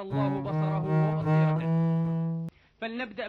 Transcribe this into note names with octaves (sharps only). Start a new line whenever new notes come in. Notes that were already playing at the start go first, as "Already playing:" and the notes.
C#3
D#3
D#3
D#3
E3